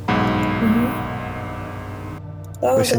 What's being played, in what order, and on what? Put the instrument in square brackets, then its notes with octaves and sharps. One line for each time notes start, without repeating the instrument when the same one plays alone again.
[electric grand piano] B1 G#2 F#5 B5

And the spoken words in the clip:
Мгм. Да, То есть да.